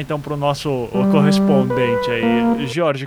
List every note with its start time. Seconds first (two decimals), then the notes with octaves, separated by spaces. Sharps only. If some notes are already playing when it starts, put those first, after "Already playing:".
0.94 G3
1.70 B4
2.23 A#3